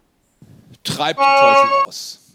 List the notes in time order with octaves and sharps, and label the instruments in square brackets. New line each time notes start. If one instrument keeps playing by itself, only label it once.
[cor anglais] C#4 [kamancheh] C#5 C#6